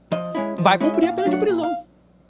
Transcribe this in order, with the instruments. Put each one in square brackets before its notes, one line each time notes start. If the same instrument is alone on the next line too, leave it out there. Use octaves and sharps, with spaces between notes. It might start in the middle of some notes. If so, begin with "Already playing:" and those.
[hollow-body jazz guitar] F3 D#5
G#3 C#4 E4
F3
G#3 C#4 E4 D#5
E5
A#2 F5
F5
F#3 A3 D4
F#5
A#2
F5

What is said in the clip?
vai cumprir a pena de prisão.